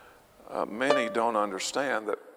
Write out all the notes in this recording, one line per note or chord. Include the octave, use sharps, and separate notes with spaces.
D5